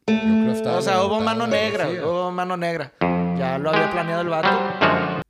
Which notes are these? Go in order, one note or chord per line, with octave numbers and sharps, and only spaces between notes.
A3
C#5
F2
G#3 G4
F#3 G3 C5
F#2 D3 F3 G#3 F4 F#4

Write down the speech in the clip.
yo creo estaba... O sea, hubo mano negra, sí, hubo mano negra. Ya lo había planeado el vato.